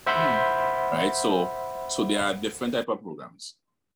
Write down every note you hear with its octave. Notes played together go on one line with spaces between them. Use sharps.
C5 E5 F#5 B5 C6 G6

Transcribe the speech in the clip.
Mm-hmm. Right. So so there are different type of programs.